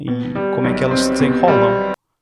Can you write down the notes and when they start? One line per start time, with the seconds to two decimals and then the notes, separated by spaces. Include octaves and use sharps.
0.08 B2
0.35 G3
0.64 B1
0.91 C4
1.20 B2
1.48 G3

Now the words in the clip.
e como é que elas se desenrolam.